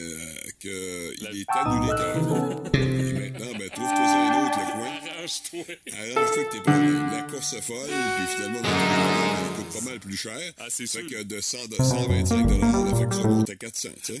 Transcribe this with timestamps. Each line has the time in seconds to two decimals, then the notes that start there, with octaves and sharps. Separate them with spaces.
1.48 F#5 G5 A5 C#6 E6
1.66 B1 A2 B3 D#4 D#6
1.87 A4 D#5 E6 F#6
2.14 C3 D#3 E3 D#4
2.31 B3 C#4 A4
2.74 C3
3.77 D4 G5
6.16 A4
6.67 D3
7.89 F#4
8.64 F#2 D3 G#3 D#4
11.79 C3
11.91 B2
12.10 F#2
12.31 A#3
12.45 G1
12.62 A#3
12.74 G3
12.93 A#2
13.11 G3
13.24 A2